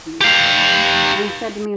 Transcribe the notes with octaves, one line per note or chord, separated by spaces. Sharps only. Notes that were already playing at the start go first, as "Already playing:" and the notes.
G4 F5